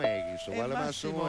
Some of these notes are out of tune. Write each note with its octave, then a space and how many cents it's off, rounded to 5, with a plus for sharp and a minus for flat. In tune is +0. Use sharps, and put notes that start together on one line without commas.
E5 +0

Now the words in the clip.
è? Chissà, Eh, quale Massimo,